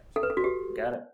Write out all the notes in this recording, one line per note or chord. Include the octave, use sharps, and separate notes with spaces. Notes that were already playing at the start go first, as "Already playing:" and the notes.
A4
B4
A4
F#4
G4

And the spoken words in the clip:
Sports betting. Got it.